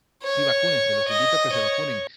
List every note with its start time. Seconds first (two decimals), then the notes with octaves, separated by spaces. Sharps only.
0.23 C#5
1.09 D#5
1.54 C#5